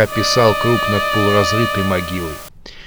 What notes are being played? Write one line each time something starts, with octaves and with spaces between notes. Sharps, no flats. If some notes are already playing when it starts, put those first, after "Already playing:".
D5 D#5